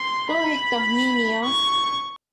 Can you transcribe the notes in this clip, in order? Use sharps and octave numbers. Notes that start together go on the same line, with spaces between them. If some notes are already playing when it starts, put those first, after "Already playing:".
Already playing: C6
B5
C#6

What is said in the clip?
todos estos niños